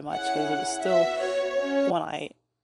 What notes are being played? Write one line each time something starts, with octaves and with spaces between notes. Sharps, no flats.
C#4 E4 G#4 F#5
F#5
B3 F#4 E5
C#5
C#4